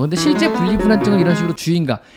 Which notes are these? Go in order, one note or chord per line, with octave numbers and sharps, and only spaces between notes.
E3
F#3
G#3
A3
B3
A3
F#3
C#3
B2
C#3
F#3
G#3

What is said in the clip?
근데 실제 분리 불안증을 이런 식으로 주인과